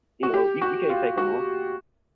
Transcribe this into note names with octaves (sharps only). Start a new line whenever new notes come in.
F#4
G4
F#4
F4
F#4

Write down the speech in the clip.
you know, you, you can't take him off.